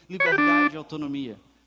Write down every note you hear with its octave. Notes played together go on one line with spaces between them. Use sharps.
C#5
B4
G4
D4